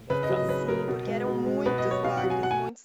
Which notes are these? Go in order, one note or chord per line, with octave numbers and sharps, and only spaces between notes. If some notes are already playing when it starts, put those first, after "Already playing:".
C#3 B4
D#5
F#3
D#5
C#3 B4
F#3 A#4
B2
G#3
B2
G#3
B2 B4
D#5
F#3
C#5
B2 F5
F#5
F#3
G#5
B2 F#5
G#5